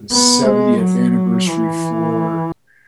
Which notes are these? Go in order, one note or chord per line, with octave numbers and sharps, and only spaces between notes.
B3
G#3
F#3
E3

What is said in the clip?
the 70th anniversary for